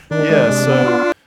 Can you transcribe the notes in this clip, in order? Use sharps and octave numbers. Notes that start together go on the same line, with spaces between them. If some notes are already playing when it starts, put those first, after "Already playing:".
D#3 D4
G#3
C3
B3
F4